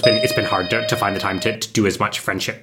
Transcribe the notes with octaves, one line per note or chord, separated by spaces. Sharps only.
D#5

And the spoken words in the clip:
been it's been hard to, to find the time to, to do as much friendship